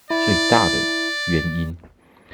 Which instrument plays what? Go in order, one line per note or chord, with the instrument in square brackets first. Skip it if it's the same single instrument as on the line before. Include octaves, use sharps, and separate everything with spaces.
[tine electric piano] E4 [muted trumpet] D5